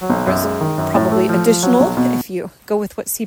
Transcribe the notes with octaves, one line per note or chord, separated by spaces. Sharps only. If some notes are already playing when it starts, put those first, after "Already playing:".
Already playing: F#3
B1
F#2
G#3
D#3
F#2
A2
A3
F3
F3
F#3
B1
B2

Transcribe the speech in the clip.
there's probably additional if you go with what C.